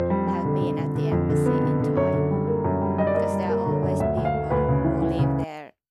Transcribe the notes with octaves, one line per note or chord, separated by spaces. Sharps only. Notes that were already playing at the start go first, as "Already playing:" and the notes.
Already playing: F2 C5
G3
G3
D3
D3
D3
D3
F2
D3
B3
D3
D3
F#2 C#5
D3
G3
A#3
F#2
G3
G3 D#5
D5
A#3 D#5
G3
A#3
D3
F#2
D2 E5
D2
F5
A3
D2 B4
C#3
E3
E3
C#3